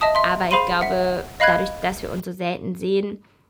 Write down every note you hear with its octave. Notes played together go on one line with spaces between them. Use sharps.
D#5 E5 A5 D#6
E5 C6
G#4 C5 F5 B5 C6 D#7
E5 F#5
D#5 F5 B5 F#6 G#6